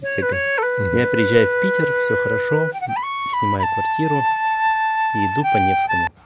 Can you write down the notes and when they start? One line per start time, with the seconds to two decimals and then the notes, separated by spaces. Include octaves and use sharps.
0.02 C#5
0.22 B4
0.32 C#5
0.58 A4
0.62 B4
2.73 G5
2.80 F#5
2.87 G5
2.96 B5
3.02 C#6
3.33 B5
3.58 B5
3.63 A5
5.43 G5
5.88 A5